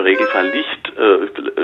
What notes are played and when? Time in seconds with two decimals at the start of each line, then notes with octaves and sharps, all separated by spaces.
0.14 C5
0.21 E6
0.28 C#5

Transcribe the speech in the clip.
Regelfall nicht, äh,